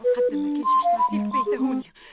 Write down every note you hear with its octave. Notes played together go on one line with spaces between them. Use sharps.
B4
B4
D4
C6
F5
B5
G#3
C6
G#4
C4